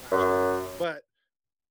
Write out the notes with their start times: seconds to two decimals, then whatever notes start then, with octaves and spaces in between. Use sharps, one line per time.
0.12 F#2